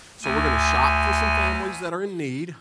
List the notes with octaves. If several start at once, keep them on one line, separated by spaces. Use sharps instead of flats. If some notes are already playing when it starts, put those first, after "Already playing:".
D2 G#5